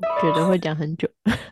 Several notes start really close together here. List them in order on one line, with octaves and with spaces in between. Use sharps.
E5 D#6 B5 C#6 D5